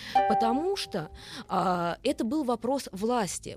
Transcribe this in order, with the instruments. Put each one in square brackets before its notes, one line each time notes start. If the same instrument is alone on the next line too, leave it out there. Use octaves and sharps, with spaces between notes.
[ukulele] G4 D5 G5